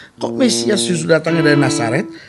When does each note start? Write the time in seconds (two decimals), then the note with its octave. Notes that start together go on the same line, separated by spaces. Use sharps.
0.20 A#2
1.27 D3 E4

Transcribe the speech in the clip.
kok Mesias justru datangnya dari Nazaret,